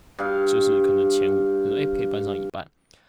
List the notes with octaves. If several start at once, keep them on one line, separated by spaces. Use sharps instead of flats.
G2 F5